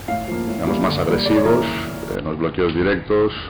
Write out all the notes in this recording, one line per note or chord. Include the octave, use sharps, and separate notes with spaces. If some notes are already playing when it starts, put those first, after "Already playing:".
A2 F5
F3 A#3
A2
E3 G3 A#3
D3
G3 A#3
C#3 D5
C#5
E3 A#3 A#4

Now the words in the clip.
digamos más agresivos en eh, los bloqueos directos,